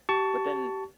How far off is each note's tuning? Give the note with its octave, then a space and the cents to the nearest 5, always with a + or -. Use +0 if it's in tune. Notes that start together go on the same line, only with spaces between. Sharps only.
G4 -25 A5 +0 C#6 +20